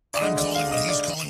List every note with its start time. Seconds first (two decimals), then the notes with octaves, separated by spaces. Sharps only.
0.14 D5
0.21 D2 D3 G#3 D#5
0.37 D5
0.55 F5
0.72 D#5
0.89 D5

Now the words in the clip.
I'm calling, what he's calling,